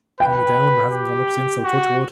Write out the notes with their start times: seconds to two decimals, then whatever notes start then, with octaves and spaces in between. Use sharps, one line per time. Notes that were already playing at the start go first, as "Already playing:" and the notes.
0.20 B4 G5
0.92 G4
1.64 F#4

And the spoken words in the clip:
on the down. It hasn't gone up since. So touch wood.